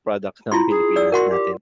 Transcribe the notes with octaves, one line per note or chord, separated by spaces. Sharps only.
E4 F4 C6
G#4
D5 E6
F#4 A#4 F#5 C6
G4